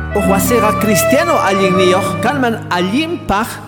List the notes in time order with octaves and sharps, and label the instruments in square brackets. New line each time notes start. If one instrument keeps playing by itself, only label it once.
[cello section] F#2 F#3 C4 E5
D5
E5
D5
G2 E3 G3 D4